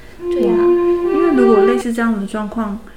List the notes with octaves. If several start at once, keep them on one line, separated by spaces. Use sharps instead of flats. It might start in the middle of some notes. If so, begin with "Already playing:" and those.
F4
G4
G4